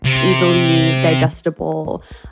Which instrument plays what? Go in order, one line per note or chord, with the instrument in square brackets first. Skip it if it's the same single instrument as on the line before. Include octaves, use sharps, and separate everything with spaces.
[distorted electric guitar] C3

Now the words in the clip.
easily digestible,